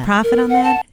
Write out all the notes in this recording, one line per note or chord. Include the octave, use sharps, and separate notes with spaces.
A#4
F#5
A5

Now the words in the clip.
the profit on that?